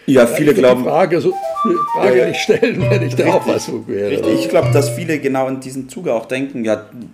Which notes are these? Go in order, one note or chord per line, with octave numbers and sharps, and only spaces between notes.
G5
E5
D6
D6
A#5
B4
E5
G5
B2 F#4 D5 B5 D#7
G#5 A5 B5 E6
E4 G#4 A#4 C5 C#5
B2 F4 D5 C#7